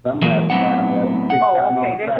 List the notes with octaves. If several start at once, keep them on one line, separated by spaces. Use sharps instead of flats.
E3 F#3 G#3 A#3 F4
A2 F#3 B3 C4 F#5
F#5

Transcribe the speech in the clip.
something happened down there. We picked Oh, okay. That